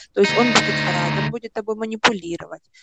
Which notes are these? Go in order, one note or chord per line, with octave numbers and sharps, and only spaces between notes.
D2 D#4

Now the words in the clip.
То есть он будет врать, он будет тобой манипулировать,